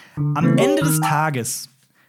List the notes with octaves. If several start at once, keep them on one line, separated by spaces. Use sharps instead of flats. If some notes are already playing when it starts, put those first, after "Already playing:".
D3
C#3 E3 A3 B3 C4
G4 C#5
D#3 F6
G5 A5 A#5 D6 E6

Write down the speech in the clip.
Am Ende des Tages